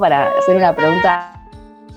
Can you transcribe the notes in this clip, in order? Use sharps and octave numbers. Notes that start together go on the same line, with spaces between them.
C#5
A#4